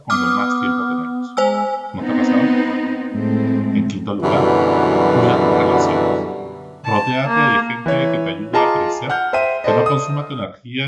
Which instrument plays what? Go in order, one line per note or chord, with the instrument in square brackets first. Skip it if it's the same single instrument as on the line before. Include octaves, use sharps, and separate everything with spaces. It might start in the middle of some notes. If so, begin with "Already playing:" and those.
[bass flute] B3 [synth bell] D6 D#6 F6
[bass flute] G#3 [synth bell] C5 G#5 E6
[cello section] B3 C4 D#4
A2 G#3 A3 C4
[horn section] F#2 B2 D3 E3 F#3 G3
[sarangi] A5
A#3
[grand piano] E3 C#5
F4 G#4 D#5 A5 A#5 D6
F#5 F6 G6
C5 E5 G5 D#7
A4 C5 D5 D#5
D#6